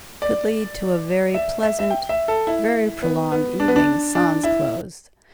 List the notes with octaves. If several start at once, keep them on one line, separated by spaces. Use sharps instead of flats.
D5
E5
E5
E5
G5
E5
A4
E4
B3
B3
D4
B3
D4
D4
E4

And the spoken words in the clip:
could lead to a very pleasant, very prolonged evening sans closed,